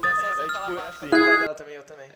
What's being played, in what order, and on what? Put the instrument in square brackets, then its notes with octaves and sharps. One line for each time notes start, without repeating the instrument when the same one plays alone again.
[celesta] D#6 A6
[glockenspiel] F6
[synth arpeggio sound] E4 [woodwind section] G#4 [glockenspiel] F#6 G#6